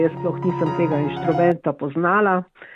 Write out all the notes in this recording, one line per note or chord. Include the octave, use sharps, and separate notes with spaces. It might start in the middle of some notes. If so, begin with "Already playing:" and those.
Already playing: C#3 A#5
F3
A#5
C#3
B5
F3 A#5
B5
C#3 A#5
F3
G#5
C#3
F#5
F3 F5
F#5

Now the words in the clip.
Jaz sploh nisem tega inštrumenta poznala.